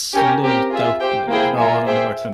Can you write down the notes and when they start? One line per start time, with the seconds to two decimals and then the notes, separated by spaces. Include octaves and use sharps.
0.13 C#4 G4 A#4
0.42 C4 G4 A#4
0.70 F4 G#4 E5
0.99 G4 C5 G5
1.28 A#3 E4 G#4 C5 G5
1.57 F4 A#4 E5 G#5
1.86 G#4 C5 E5 G5